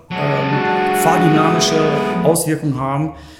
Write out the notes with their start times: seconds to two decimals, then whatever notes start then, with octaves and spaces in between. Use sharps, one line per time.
0.11 F#3 G#3 A5
0.53 D4 F#4
1.34 A3 B3 D#6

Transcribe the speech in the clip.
ähm, fahrdynamische Auswirkung haben,